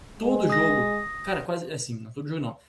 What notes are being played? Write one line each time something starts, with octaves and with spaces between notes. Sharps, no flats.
G#3
D#6 A#6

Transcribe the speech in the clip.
todo jogo Cara, quase assim, não todo jogo não.